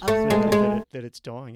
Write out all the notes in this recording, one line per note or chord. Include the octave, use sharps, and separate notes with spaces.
A3
G#3
G#3